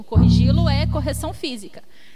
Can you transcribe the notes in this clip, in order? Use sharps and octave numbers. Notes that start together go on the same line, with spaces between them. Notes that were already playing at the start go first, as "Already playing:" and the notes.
D2 A2 F3 A#3